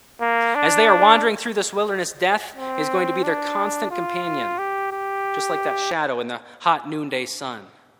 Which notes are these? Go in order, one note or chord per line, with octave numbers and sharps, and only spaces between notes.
A#3
D4
C4
D4
F4
G4
G4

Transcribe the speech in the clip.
As they are wandering through this wilderness, death is going to be their constant companion, just like that shadow in the hot noonday sun.